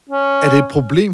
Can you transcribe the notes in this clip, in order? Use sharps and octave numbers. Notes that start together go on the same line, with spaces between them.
C#4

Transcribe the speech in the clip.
Er det et problem